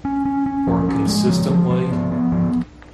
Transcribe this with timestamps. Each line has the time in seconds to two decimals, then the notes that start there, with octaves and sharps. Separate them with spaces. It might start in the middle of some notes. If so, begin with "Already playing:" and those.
0.05 C#4
0.25 C#4
0.46 C#4
0.67 F3
0.89 C#4
1.08 G#3
1.29 F3
1.50 F3
1.71 F3
1.92 B3
2.12 B3
2.32 F3